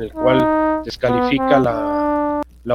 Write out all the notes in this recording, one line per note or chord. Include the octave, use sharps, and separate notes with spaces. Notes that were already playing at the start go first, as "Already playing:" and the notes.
D#4
B3
C4
D4